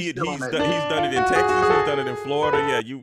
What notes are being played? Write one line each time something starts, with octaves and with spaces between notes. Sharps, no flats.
D4
F4
F#4
G#4
F#4
G#4
A4
G#4
B4
A4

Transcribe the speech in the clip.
he he's he's done, he's done it in Texas. He's done it in Florida. Yeah, you